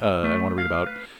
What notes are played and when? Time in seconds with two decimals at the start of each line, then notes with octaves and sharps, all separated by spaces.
0.23 A3
0.58 F5
0.86 B4